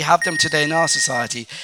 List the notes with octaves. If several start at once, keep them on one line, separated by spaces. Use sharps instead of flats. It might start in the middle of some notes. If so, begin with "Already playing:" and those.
A#6